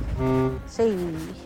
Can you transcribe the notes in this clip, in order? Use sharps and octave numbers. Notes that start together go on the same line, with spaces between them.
C3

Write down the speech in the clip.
所以